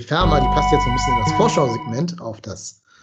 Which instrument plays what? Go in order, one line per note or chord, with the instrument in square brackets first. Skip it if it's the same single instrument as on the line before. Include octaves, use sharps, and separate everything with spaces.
[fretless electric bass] G1 G2 [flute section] F#5 B5
[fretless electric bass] D#3